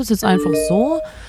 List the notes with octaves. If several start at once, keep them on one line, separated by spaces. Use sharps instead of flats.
A4
D4
A#4
D#5